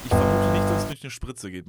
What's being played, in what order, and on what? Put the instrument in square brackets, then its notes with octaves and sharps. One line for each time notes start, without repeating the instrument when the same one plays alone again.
[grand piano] G1